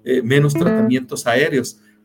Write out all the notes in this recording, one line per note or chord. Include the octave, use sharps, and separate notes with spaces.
E4
F3
A3